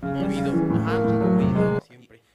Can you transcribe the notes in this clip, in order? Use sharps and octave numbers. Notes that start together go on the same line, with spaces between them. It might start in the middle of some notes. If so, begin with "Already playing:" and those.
C#3
G3
C#3
E3
A2
A#3
A2
F#3
C3
G#3